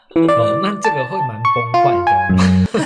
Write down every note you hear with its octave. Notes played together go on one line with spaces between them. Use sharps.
E3
D5
A5
C#6
F4
G#5
F#2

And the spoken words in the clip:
哦，那这个会蛮崩坏的哦。